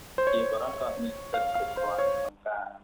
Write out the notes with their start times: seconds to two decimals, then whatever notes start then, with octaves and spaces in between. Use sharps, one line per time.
0.18 C5
0.27 C#5
1.34 F5
1.55 F5
1.77 C5
1.99 C#5